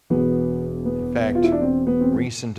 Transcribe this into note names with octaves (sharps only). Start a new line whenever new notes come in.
E1 E2 B2 B3
B3
F4
E4
D4
C4
B3
C4